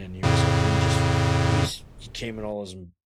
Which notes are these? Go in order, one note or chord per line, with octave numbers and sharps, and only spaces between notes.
F2 A2 C#3